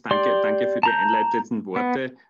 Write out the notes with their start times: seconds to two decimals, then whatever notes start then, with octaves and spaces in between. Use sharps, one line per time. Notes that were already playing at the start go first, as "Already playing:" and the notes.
0.11 G4 D5 C6
0.83 A5 A#5 G6
1.76 B3